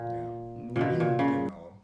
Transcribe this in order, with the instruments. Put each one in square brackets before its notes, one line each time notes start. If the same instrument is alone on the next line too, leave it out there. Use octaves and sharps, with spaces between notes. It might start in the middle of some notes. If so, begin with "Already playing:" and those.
Already playing: [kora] A#2
A#2
B2
A#2
C#3